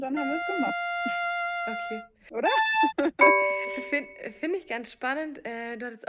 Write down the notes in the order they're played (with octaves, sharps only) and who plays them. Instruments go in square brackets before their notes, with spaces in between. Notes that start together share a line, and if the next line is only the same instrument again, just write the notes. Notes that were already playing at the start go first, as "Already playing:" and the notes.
[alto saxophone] F5
[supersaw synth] A5
[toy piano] G4 D5 B5 [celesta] C#7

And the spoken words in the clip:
dann haben wir es gemacht. Okay. Oder? Finde find ich ganz spannend. Äh, du hattest